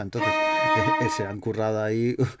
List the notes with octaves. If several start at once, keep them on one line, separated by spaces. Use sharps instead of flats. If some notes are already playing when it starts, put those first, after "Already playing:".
D#4 D#5